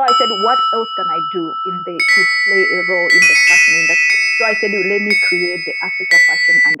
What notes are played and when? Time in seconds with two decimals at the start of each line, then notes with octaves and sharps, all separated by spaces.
0.08 E6
2.00 C#7
2.09 B6
3.10 B6
3.22 D#7
3.35 C#7
3.47 E7
4.10 C#7
5.10 C#7
6.11 B6